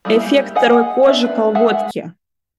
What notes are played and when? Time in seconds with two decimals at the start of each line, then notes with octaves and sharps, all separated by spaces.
0.05 G3 G#3 A#3 E4
0.26 G4
0.55 G#4 D#5 F#5 G#5
1.06 C4 D4 E5
1.25 B4
1.55 G#3 E5 F#5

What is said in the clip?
Эффект второй кожи, колготки.